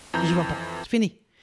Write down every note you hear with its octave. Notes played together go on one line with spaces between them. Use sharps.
F2 E3 A#5 G6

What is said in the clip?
J'y vais pas. C'est fini.